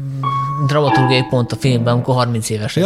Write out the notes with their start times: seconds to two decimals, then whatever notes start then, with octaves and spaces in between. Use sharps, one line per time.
0.23 C#6
0.87 D#4 E4 G5 A5 B5 G#6
1.64 E3 A3 B3